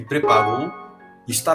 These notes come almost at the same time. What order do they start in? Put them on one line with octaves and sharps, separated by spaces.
G#4 C#6 F#5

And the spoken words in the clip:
preparou está